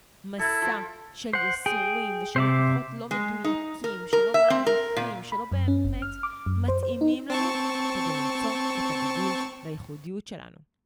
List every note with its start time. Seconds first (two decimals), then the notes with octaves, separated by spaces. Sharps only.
0.39 E4 A4
0.62 F3
1.33 C5 F#5
1.66 G#4 G5
2.36 C3 C5 E5 D6
3.11 G#3
3.44 D#4
3.84 A#4
4.13 A#4
4.34 E5
4.50 C4
4.66 A#4
4.97 A#2
5.32 B5
5.52 F#2
5.68 C#4
5.85 G1
6.02 F6
6.23 D6
6.46 F#2
6.68 C5
6.83 C5
7.01 D#4
7.30 C4 A5 C#6